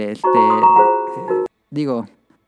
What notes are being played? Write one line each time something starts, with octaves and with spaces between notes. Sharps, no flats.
D#4 F#4 C5 A#5 C#6
A#5 C#6
C6 D#6
A#5 C#6
C#4 F4 G#4 C5 F#5 A#5
D#4 F#4 A#4